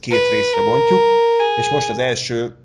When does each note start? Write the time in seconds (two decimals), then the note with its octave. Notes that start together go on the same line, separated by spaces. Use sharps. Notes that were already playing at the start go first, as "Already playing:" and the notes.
0.11 B4
0.54 A#4
1.39 G#4